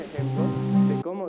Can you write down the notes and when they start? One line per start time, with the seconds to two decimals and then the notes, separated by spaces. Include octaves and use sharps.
0.17 C3
0.36 G3 C4 D#4
0.55 C3
0.73 G3 C4 D#4